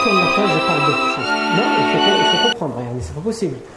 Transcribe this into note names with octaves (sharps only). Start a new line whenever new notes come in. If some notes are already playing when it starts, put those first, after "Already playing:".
Already playing: C4 E4 G4 D#6
E6
A3 D4 F#4 A4 F6
F#6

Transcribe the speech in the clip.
Tourne la page et parle d'autre chose. Non, il faut, il faut comprendre, c'est pas possible.